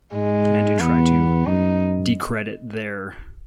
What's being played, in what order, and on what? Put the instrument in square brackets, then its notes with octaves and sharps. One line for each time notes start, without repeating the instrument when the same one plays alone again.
[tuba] G#2 [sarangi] G#3
[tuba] E2 [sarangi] B3
[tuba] F#2 [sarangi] D#4